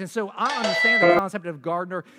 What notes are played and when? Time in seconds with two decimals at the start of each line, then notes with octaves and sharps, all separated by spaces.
0.46 G#5 A5
0.64 E5
1.02 F3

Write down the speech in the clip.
And so I understand the concept of gardener.